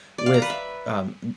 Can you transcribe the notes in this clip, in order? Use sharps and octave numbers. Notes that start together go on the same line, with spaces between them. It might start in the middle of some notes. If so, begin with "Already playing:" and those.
D5
F5
A#5
B4
E5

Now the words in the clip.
with um,